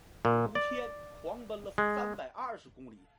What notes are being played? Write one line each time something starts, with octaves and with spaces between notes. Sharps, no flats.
A#2
D5
G#3